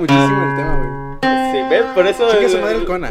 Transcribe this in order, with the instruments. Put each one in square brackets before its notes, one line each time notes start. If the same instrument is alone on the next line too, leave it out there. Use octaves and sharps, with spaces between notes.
[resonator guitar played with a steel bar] C#3
C4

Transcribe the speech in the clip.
muchísimo del tema, güey. Sí, ve, por eso su madre el Cona.